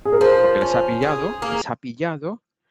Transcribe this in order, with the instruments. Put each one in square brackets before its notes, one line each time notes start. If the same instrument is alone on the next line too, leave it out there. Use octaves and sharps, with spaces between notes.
[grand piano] G#4
A#4
[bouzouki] F3 [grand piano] C5
[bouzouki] C#4
G#4
A#3